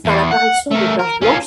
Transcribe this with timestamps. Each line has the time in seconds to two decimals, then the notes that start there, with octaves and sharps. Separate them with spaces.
0.06 E2
0.32 F#5
0.71 A3 A#4
1.00 A#4
1.22 C#4 F4